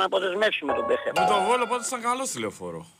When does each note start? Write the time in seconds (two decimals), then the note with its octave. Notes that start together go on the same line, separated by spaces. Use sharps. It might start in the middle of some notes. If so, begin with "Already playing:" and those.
0.69 C#5 D5 C#6
1.16 C5 E5 F#5 G#5 F6 F7
1.34 C#5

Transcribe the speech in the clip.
αποδεσμεύσουμε τον παίχτη Με αυτό. το Βόλο πάντως ήταν καλός στη λεωφόρο.